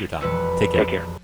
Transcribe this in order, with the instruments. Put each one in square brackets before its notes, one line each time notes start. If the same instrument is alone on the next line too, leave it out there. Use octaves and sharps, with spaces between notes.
[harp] E1 F2 B4 E6 C#7